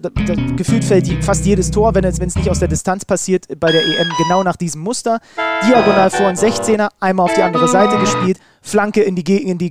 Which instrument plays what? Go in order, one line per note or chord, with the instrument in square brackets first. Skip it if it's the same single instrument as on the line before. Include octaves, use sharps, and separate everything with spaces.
[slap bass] F1 A#2 G#3
D#1 B2 C#4
C3 E3 F#3 G#3
B1 D#3 E3
F#1 D#2 G3
[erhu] G#6
B5
[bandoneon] E4 A4 F5
D2 A#2 D#3 E4 D#6
E2 F#4 G5 A5
G2 A#2
[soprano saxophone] E4 [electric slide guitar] A4 A5
[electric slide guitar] B3 [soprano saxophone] B4 [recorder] D#6
[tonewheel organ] G#3 [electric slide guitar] F#5 [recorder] D#6
[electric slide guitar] B2 A3 D4